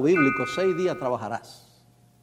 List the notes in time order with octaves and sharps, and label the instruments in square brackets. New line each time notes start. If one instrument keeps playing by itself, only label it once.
[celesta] D#6 F#6 C7 D7 E7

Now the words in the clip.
bíblico, seis días trabajarás,